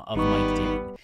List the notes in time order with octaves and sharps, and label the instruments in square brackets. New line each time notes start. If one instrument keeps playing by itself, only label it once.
[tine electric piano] G#1 D#4 C#6 [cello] G3 B3